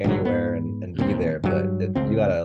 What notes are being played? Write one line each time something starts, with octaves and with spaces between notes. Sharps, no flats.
A#1 G2 D3 F#3
G#2 B3
D#1 D#2 C3 C4
G2 F#3
C#2 C4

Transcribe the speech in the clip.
anywhere and and be Mhm. there but it, you gotta